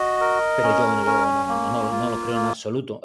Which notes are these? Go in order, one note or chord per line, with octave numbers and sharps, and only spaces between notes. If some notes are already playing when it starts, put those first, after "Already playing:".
Already playing: F#4 D#5
A#4
C#4
C#4
A#3
F4
A#3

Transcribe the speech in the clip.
Pero yo, yo no, no, lo creo en absoluto.